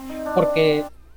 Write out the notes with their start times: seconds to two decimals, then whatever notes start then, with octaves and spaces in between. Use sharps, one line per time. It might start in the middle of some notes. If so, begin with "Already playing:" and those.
Already playing: C4
0.09 D#4
0.26 D4